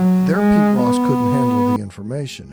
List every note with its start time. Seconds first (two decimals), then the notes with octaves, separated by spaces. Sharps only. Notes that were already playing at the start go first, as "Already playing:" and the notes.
Already playing: F#3
0.36 G#3
0.82 B3